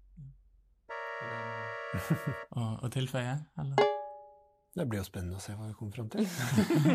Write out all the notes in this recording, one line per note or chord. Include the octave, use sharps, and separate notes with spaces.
A#4 C#5 D5 E5 A#5
G#4 D5